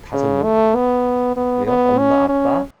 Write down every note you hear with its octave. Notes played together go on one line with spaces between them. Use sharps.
C#3
A3
B3
B3
B3
C#4
C#4